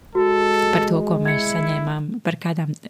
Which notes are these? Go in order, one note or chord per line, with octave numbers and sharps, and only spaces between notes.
G#3 F#4 A4
E4 G#6 C#7